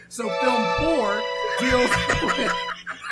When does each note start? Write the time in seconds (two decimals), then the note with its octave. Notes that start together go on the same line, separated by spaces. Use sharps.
0.21 B4 C#5 E5 A5 D6 E6
0.87 B5